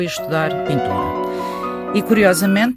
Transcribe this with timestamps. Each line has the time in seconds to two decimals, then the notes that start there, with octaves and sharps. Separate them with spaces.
0.06 D#5
0.17 F#3 E5
0.41 F#3 E5
0.49 F5
0.58 E5
0.65 B3 F5
0.78 F#5
0.90 D4 B5
0.98 C6
1.02 B5
1.15 F#3 B5
1.39 F#3 B5
1.51 C#6
1.63 B3 D#6
1.87 D4 D#6
2.13 D#3 E6
2.29 F6
2.37 D#3
2.45 F#6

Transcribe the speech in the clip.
ir estudar pintura. E curiosamente,